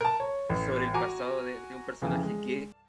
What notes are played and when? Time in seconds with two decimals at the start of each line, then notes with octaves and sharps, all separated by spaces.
0.01 A#4 A5
0.20 C#5
0.50 A1
0.94 F#4 G#5 A#5 D6
2.02 F2 C#3 E3
2.23 G#3